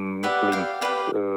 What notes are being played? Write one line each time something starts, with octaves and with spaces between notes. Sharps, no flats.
G4 B4 D5 E5 F#5
F5 G5
G4 B4 D5 F5 G5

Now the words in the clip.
myslím, e,